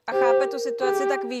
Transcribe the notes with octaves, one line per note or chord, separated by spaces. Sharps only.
G4 C5
A#4
G4 G#4
G4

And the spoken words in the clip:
a chápe tu situaci, tak ví,